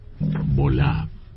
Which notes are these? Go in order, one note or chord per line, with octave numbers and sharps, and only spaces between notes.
D#3 G3 C4
G#1
F#2 D#3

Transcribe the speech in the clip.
volá.